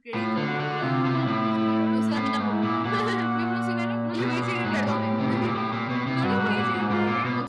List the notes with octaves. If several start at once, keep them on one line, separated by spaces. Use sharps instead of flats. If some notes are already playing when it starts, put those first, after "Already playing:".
A2 F4
D3
F#4
D3
C3 F4
C3
E4
A2
A2
G#2
E4
A#2
A#2 F#4
B2
A#2
F#4
G#2
A2 G4
C3
B2
A#2
A2
A#2
B2
C3
G2 F#4
G#2
A#2
G#2
G#2 F4
A#2
B2